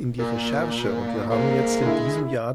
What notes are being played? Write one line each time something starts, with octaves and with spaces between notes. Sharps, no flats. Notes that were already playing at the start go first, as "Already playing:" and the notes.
A#2 A#4
A#3 G#4 C5
D3 E4 G#4 C6